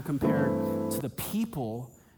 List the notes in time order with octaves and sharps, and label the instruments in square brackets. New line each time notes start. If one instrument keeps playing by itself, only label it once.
[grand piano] G2 E3 A3 C4 E4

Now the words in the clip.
compared to the people